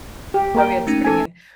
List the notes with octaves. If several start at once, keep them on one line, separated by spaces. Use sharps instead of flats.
G4
A#3 A#4 G5
A3 C#4 D#4
A4 G#5